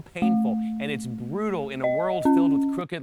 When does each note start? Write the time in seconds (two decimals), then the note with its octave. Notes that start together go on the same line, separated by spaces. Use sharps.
0.22 A3
1.84 D#5
2.25 C#4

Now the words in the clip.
painful and it's brutal in a world filled with crooked